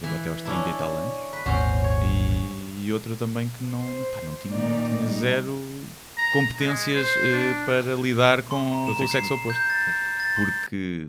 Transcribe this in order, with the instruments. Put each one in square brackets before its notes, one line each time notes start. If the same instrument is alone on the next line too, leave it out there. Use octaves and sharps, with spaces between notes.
[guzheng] E3
C#4 D4 E4
B4
[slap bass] G#1 D#2 A#2 [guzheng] C#4 F#4 C5
[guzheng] C#5
[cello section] C5
A#2 D#3 C#4 D#4 D5
G3 D#4
[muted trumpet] A#5
G#3
C5
D4
[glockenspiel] C6
A#5
E7
C7
G6
A6
A6
C6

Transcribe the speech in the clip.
tempo, até aos 30 e tal anos. E, e outro também que não, pá, não tinha, tinha zero competências eh, para lidar com, Com o sexo oposto. Sim. Porque,